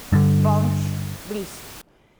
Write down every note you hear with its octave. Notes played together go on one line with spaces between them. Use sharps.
G2 D3